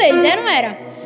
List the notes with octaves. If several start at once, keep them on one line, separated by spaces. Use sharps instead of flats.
F4